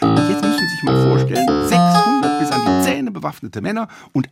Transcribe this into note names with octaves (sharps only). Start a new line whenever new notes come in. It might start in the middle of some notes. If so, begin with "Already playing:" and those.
A1
D3
D3
A5
C2
F5
D2
F3
G#4
D3
G#4
F#2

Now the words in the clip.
Und jetzt müssen Sie sich mal vorstellen, 600 bis an die Zähne bewaffnete Männer und